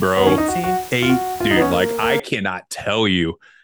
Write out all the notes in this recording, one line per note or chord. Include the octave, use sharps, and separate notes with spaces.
B3
C#4
D#4
F#4
F#4
F4
F#4
F4
D#4
B3
C#4
A#3
A#3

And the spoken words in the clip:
bro. 18. Eight, dude. Like I cannot tell you